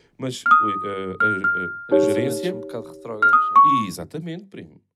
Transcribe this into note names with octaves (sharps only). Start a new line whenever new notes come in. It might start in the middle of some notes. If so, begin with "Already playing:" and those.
F6
D#6
F6
F6
D#4 G4 C#5
F6
D#6
C#6